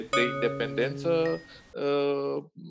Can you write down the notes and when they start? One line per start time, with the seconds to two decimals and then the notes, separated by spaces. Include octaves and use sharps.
0.13 C#3 C#5 D#6 C#7
1.26 A#6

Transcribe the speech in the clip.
de independență uh,